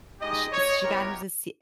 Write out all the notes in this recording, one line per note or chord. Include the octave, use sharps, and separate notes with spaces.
G#3 D#4 G4 D#5
C#5
B3 E4 G4 A#4